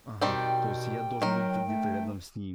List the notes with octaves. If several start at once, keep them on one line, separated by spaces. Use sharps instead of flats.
B2 D#3 G3 C4 G5
D#3 F#3 A#4
A3